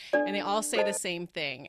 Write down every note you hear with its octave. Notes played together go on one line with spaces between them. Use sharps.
D4 A4 D5
A4 C5 D#5 A5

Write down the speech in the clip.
And they all say the same thing.